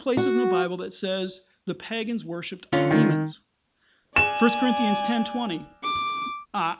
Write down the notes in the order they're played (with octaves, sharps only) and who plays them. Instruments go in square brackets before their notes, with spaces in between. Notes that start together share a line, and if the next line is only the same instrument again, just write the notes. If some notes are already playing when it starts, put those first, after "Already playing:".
[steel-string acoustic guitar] F#4
[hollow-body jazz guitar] D3 C#4 F4
[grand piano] D#3
[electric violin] D5 G#5 [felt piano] E7
[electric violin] D6